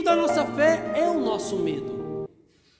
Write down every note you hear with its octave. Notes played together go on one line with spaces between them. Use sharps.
G#3 D5
A#2 F5
A#2
G#3
G#3 D#5
G#3 G4
G#3 F4
A#2 G4
G#3
A#2
D#3 G4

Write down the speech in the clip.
da nossa fé é o nosso medo.